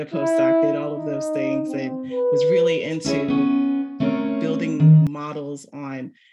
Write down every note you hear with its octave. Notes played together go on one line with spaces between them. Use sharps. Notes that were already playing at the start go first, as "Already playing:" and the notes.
E4
D#4
C4
B4
C#4 E4 G#4 C#5
B3 C#4
A3 C4 C#4 A#4 C#5
D#3